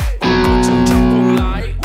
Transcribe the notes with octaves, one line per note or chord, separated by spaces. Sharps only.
B2 F#3